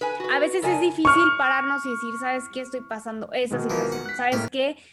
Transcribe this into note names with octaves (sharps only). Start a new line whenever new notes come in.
B4 G#5
F#4 B4
F#2 C#3 A#4 D5 G#5 A5
C#6 F6
B2 D#3 G#3
E3 F3 A#3
F#5
F#6 B6
G5
A2 G#3 A#3 G4 F5